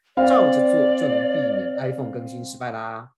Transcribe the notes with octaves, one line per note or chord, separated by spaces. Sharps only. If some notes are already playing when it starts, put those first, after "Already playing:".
C4 D5 F5